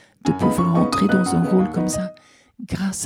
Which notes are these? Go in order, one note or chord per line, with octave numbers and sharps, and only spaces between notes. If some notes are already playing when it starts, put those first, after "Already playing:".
F#2 G#5
C#3 B3 D#4 B5
F#2 C#6
C#3 B3 D#4 C#6
F#2 D#6
C#3 B3 D#4 F#6
F#2 F#5
C#3 B3 D#4
D#2
D#3 B3 D#4
D#5